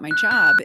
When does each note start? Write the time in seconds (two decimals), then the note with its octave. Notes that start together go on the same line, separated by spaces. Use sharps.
0.11 F#6
0.31 F#6